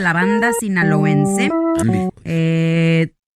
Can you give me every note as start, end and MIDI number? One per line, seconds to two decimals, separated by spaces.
0.22 0.59 70
0.82 1.48 55
1.50 1.82 64
1.89 2.09 54